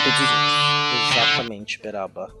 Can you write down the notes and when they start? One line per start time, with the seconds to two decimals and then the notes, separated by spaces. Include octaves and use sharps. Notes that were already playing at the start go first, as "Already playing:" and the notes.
Already playing: D3
1.12 C3
1.21 D3